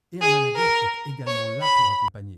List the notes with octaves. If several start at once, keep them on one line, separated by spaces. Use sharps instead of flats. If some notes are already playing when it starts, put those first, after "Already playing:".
G#4
A#4
C#5
B5